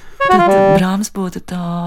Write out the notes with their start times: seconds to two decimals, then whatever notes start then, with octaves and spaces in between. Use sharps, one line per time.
0.20 C#5
0.29 F#4
0.38 F4
0.47 G3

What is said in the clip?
Tad Brāms būtu tā